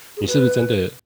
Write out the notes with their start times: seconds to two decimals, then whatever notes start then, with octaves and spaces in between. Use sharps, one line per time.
0.16 G#4
0.21 F#4
0.27 B4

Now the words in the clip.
你是不是真的